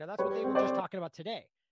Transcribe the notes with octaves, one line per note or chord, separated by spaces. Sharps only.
G3 B4 C#5
C4
C5 D5